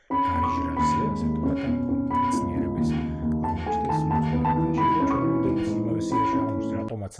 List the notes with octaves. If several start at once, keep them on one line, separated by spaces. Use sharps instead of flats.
C#4 B5
B2 B5
C#6
C#4
D#2 B5
G#3
D#2
C#4
B2
C#4
B2 B5
C#2
C#2
D#2
D#2
D#2
D#2 A5
A3 G#5
D#3 A5
D#2 A5
B3
A5
E3
G#2 B5
C#4
C#6
E3
G#2
G#2
E3
C#4 B5
C#4
A2